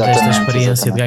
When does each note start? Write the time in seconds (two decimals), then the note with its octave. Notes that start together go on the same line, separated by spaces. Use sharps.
0.04 F#5
0.13 A5
0.22 F5
0.31 D#5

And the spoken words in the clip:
esta Exatamente, experiência de exatamente.